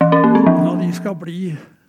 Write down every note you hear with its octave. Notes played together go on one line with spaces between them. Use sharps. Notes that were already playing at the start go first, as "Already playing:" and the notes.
E3
C#4
A#3
C4
F3